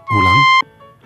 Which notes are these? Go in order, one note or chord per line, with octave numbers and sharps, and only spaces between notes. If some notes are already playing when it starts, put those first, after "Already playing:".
C6